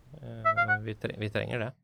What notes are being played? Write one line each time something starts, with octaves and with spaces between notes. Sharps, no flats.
E5
F5
F#5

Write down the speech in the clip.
Eh, vi, tre, vi trenger det.